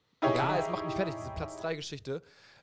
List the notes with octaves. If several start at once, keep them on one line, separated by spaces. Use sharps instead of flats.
D#4 E4 G4 G#4 C#5